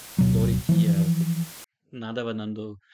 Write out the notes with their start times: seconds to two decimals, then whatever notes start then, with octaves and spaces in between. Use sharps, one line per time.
0.18 D1 B2 F#3
0.69 E3 F3